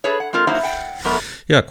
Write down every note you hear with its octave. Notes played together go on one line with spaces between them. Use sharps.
G#4 A4 B4 C#5
F#5
G#3 C4 F4 A#4
F#3 A#3 D#4 E4 C5 F#5
F#5 G5
G#2 F#3 A3 B3 A#4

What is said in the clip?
Ja.